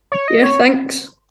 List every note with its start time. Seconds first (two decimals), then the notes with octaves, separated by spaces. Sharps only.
0.12 C#5
0.28 D#5
0.44 C#5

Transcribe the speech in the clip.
Yeah, thanks.